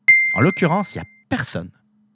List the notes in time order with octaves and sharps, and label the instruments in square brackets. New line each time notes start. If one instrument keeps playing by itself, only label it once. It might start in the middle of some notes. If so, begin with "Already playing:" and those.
[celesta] C7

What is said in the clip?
En l'occurrence, il n'y a personne,